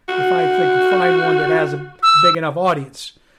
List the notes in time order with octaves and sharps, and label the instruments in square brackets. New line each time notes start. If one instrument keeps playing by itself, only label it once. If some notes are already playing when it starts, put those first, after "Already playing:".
[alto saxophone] F#4
[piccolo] E6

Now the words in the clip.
if I could find one that has a big enough audience.